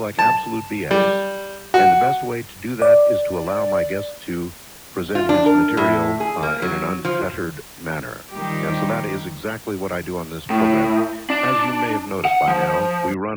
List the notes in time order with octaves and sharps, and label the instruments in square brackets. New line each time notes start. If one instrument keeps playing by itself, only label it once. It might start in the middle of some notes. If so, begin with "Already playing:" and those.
[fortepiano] A5
G3
F#4
[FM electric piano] D5
[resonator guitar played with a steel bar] F4
D4
A#4
A2
G#4
A#3
F#3
F3
[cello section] D#3 F3 G3 D#4 G4
[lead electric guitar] A2
D4
F#5
F3